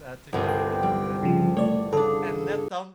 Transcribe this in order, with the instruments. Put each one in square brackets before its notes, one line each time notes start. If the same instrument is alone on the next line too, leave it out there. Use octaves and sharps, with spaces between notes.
[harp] G1 C2
[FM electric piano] G5
[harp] G3
[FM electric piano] C#3 F3
[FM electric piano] A3 D5 [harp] C#5
[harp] C#3 D4 [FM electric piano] A4